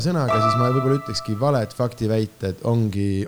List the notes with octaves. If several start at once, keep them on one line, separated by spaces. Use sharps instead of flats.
E5 D6 E6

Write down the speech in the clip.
sõnaga, siis ma võib-olla ütlekski valed faktiväited ongi,